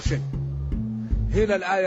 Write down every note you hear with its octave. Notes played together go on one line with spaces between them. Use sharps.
C#3
C#2
A#2 A3
G#1 A2
A3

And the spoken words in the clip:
شيء. هنا الآية